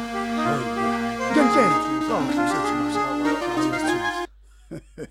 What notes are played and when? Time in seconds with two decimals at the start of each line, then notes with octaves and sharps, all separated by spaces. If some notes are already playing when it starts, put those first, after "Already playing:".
Already playing: A#3
0.14 G4
0.37 D#4
0.45 F4
0.76 G4
1.19 C5
1.29 A#4
1.38 C4 G#4
1.54 D4
1.70 D#4
1.85 D#4
2.01 D#4
2.10 D4
2.20 C4
2.30 D4
2.37 F4
2.50 G4
2.63 G#4
2.94 G#4
3.25 D#4 A#4
3.41 F4 D5
3.57 D#4 D#5
3.72 D#4 F5
3.83 G5
3.88 F4 G#5
4.04 G#5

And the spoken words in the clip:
Hayibo. Ngiyantshela. Kahle kusethusa Hawu uyasithusa.